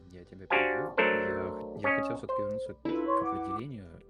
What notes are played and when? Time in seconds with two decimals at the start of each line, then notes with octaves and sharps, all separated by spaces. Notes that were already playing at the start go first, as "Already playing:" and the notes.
0.50 D4 F#4 G4 C5 F5 G#5
0.97 F#3 A3 D4 A4 A#4 C5
1.84 C#4 C#5 D#5
2.29 C5
2.85 D4 E4 F4 A4 B4
3.07 C#5 C6 C#6
3.23 F#5 D6